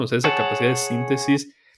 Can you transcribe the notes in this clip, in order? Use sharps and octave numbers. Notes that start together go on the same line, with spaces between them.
G#4 C#5 F#5 A5